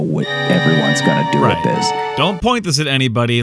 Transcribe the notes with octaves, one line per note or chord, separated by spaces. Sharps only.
C#3 B3 G#4 D5 G5 A#6
A#5
A4 D5 F#5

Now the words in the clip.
what everyone's gonna do Right. with this. Don't point this at anybody.